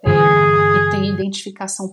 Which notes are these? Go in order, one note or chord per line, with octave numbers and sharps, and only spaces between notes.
G2 D3 E3 G#4